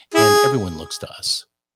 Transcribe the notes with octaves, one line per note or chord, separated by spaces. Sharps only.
E4 G#4